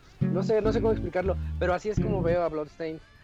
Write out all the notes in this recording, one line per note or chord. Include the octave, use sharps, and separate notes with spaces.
C#3 F#3 A3
F#1 A2 C#4
D#2
A1 C#3 F3 F#3